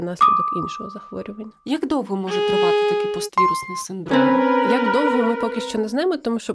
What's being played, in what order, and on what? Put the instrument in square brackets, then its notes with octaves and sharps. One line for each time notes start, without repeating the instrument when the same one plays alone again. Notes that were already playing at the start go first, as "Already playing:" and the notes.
[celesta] D6 D#6
[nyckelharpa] G#4
[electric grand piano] C6
[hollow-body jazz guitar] C4 C#4 [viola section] A#4 B4